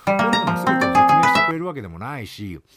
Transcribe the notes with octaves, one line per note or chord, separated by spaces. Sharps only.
G3
A#3
A#5
F3
C4
D5
G#4
G#4
B4
E5